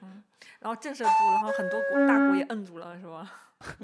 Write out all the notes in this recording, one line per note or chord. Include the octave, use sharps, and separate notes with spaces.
A5
C#5
C#4